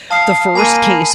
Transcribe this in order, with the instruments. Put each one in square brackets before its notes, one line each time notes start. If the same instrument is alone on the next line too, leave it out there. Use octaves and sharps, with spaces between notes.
[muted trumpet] F5 [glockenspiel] A5 D#6 C7
[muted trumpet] A#3 [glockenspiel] G#5 B5 D#7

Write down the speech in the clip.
the first case